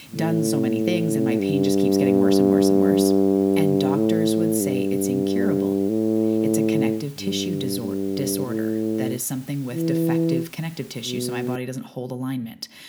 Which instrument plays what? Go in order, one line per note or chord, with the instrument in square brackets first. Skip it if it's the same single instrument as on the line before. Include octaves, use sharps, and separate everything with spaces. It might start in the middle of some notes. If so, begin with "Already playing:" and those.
[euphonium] A2
G2
A2
G2
A2
G2
G2
A2
E3
B2